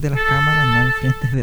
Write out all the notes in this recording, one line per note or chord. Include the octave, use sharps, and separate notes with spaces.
A4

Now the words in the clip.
de las cámaras, no enfrente de